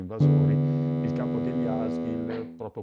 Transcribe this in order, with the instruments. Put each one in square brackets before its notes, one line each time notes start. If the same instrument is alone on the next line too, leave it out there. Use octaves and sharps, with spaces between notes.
[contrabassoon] E2 [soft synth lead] D3